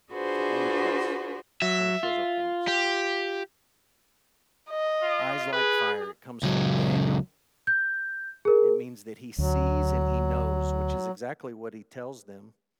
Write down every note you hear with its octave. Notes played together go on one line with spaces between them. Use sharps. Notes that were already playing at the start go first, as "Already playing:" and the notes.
D4 F4 F#4 G#4 B4 C5
F#3 E5
F4
G4
D#5
F4
G#4 B4
C#2 F#3
G6
G#4 A#4
D2 F#3